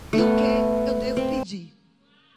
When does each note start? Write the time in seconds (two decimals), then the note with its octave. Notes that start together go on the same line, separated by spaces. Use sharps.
0.13 A3 B3
1.17 C4